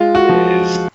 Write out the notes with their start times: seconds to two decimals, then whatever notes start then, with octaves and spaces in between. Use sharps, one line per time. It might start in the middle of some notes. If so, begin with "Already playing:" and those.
Already playing: G#3 F4
0.15 F#4
0.29 F3